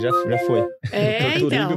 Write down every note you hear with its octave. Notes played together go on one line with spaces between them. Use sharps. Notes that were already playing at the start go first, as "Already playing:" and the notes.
Already playing: F4
C5 D#6
F5
F4
D5